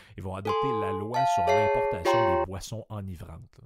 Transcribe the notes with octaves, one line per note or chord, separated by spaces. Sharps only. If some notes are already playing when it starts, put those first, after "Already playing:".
A4 G#5 C6
F5 A5
G#4 C#5 E5 A5 C7
F4 G4 C#5 G5 A#5 C6